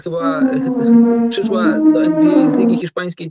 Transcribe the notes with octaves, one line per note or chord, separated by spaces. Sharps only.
C#4
C4
B3
A#3
A#3
A#3
A3
D#4
D#4
D#4
D#4
D4
C4
B3
A#3